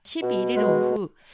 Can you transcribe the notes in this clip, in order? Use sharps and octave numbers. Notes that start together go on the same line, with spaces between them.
B2
G#3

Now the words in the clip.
11일 오후